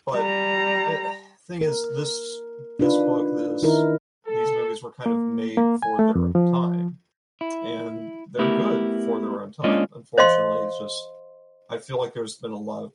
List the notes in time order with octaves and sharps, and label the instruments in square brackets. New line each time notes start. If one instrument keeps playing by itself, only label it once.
[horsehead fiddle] G3 A#5
[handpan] A#4
D4 D#4 F4 B4
D#3 D#4 E4 A#4
[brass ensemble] A4
[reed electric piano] A#3
A#3
G#5
A3
F2
F3
[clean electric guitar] E4
A3 B3 E4 G4 A#4
G#3 A#3 C#4 D4 F4 D#5
[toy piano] C5 D#5 F5 C6